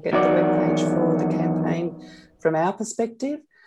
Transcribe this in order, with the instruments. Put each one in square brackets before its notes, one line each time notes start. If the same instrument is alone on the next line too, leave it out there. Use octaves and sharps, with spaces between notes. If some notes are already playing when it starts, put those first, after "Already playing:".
[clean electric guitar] E2 D#3 F#3 F#4 D5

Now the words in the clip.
get the webpage for the campaign from our perspective.